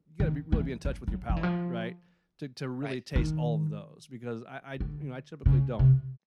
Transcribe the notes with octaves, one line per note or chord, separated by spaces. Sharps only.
D#3
E3
F3
F#3
F3
E3
F3
D#3
D3
C#3
C3